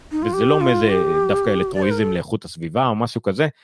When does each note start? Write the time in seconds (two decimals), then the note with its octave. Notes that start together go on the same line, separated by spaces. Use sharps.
0.12 D#4
0.23 F4
0.33 G4
0.61 F4
0.89 G4
1.74 D5
1.83 C5
1.91 A#4
1.99 A4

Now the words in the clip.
וזה לא מאיזה דווקא אלקטרואיזם לאיכות הסביבה או משהו כזה